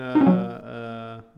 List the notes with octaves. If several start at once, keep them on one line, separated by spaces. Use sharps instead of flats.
D#4
C#4
F#3